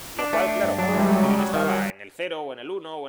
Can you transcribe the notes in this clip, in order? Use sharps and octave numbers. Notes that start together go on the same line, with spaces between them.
D4
A3
D4
G2
F#3 D4
G#3
E3
G3
F#3 A3
C#3 F#3
G3
F#3
D#3
F#3